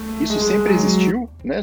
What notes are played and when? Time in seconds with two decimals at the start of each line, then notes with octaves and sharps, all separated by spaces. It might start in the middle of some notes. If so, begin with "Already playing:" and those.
Already playing: A3
0.30 G#3
0.42 G#3
0.54 G#3
0.66 F#3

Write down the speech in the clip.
isso sempre existiu, né?